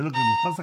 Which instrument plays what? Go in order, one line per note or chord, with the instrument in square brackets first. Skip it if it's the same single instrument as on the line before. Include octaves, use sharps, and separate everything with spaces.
[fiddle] A#5